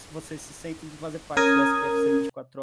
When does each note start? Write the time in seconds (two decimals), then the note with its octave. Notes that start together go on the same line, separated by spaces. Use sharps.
1.37 C#4 A#4 D#6 G#6